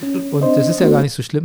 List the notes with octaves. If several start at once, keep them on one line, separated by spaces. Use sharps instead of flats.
C#4
C4 D4 C5 D#5
A3 B3 D4 F#4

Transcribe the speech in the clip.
und das ist ja gar nicht so schlimm.